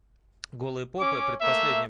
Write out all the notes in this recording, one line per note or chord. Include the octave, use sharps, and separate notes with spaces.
C#4 D6
A3 A#3 E5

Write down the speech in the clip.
Голые попы, предпоследняя